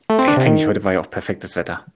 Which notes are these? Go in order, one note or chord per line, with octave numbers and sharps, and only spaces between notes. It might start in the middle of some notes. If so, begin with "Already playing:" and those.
A3
C4
D4
C3
D#3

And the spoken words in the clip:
Ey, eigentlich heute war ja auch perfektes Wetter.